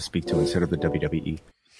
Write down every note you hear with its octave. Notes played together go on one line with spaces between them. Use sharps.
D3 F#3 B3 F4
D3 G#3 D4 F#4 B4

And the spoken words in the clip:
speak to instead of the WWE.